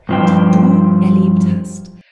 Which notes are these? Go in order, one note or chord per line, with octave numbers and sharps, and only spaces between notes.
G2 F3 G5